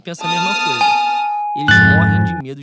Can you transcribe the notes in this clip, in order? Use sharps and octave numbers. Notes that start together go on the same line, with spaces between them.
A5 D#6 F6
G#5
F2 G#2 F#6 A6